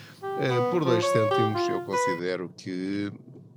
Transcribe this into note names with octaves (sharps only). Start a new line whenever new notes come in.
G4
B3
F3
C#5
G4
F4
B4